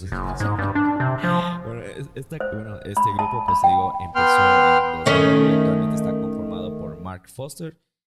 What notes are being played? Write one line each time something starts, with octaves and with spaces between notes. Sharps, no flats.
F#1
G#2
G2
D4
C3
F3
C5
B5
A5
B5
G5
B3 G5 C6 F6
D#3 A3 C#4